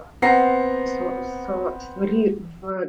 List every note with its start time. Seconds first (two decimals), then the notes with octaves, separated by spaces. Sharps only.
0.22 B3 C4 F#5 A#5 A#6 C7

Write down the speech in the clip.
so, so stvari v